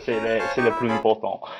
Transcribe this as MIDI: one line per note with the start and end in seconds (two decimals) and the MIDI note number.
0.11 0.24 61
0.11 0.24 82
0.26 0.33 90
0.39 0.52 72
0.39 0.52 73
0.39 0.52 77
0.39 0.52 80
0.39 0.52 81
0.57 0.67 63
0.57 0.67 67
0.57 0.67 85
0.69 0.81 64
0.69 0.81 76
0.88 0.97 61
0.88 0.97 65
0.88 0.97 68
0.88 0.97 69
0.88 0.97 83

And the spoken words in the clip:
c'est le, c'est le plus important.